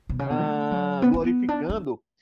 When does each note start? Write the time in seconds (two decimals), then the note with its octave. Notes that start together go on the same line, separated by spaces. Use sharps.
0.09 B2
0.19 C#3
0.30 B2
0.41 A3
0.71 F#3
1.02 B3
1.14 C#4
1.24 B3
1.48 D4
1.70 D4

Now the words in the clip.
ah, glorificando